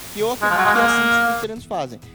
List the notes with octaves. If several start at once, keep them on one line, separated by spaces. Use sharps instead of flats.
G#3
F3
F#3
G#3
A#3